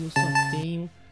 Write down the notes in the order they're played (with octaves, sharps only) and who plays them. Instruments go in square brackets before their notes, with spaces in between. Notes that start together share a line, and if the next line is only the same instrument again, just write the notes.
[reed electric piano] C#3 [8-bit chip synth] A5
[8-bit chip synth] A5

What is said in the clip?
Eu só tenho